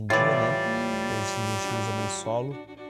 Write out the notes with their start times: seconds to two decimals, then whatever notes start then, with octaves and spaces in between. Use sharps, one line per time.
0.10 A2 E3 G3 F4 D5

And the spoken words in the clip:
em dia, né? Uhum. Hoje em dia a gente usa mãe solo,